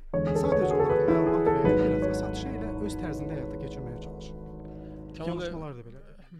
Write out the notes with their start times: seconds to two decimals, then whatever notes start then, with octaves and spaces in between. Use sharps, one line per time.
0.13 E2 D3 G#3 C#5
0.27 G#4
0.35 A4
0.43 B4
0.52 C#5
0.62 F#4
0.71 G#4
0.79 A4
0.89 B4
1.08 E4
1.26 G#4
1.46 A4
1.64 G#1 G#2 F#3 B4
2.02 C#5